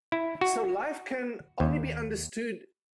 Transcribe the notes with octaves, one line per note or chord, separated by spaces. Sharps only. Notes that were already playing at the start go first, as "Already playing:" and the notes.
E4
F#4
D#2